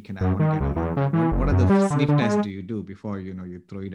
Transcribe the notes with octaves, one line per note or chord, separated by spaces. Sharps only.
F#2
D#3
C#2
E2
C#3
E3
F#1
F#2
G3
D3
D3
G#3